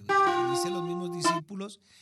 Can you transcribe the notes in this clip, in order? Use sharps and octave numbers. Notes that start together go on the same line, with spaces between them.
G4
F4
E4